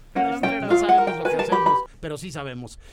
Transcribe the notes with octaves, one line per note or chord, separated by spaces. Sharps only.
C#4 F#5
C#4 G5
F4 F5
F#5
A#4
G5
B4 G#5
A5
G4 B5
B5